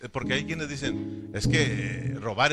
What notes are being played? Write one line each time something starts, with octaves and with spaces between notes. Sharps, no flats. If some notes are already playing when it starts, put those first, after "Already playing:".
E2 D3 G#3 D4
G#2 G#3 C#4 E4
E1 D2 C#3 G#3 B3
C#3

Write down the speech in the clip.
porque hay quienes dicen, es que robar